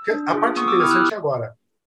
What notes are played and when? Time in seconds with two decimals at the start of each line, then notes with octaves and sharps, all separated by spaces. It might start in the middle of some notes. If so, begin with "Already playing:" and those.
Already playing: E6
0.11 D4
0.33 F4 G#4
0.56 B3 C#6 D#6
0.68 D6 E6
0.79 E4 G4 D#6 F6
0.91 E6 F#6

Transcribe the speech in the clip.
a parte interessante é agora.